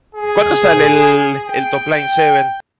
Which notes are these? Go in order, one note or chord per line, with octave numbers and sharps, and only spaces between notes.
G#4
G5